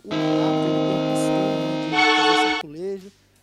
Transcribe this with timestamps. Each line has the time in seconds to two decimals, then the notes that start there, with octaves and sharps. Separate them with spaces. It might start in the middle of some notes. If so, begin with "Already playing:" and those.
0.11 D#3 C4 D#4 E5
1.90 A4 F#5 C#6